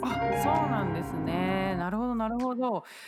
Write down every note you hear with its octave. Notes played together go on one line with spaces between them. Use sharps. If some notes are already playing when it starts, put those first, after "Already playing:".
Already playing: C3
C#2 F5
A#4
G3 G#5
C#2 G5
C#3
G#2
G#2
F2
C#3
C2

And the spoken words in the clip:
あ、そうなんですね。なるほど、なるほど。